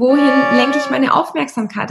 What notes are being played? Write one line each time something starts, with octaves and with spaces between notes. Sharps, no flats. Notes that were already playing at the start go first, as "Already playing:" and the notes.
C#4 D5